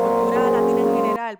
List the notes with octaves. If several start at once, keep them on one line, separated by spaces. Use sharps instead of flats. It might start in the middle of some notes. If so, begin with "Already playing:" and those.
Already playing: A#2 F#3 A#3 C4 A#4
F#3 C#4 G#4
G#3 C#4 F4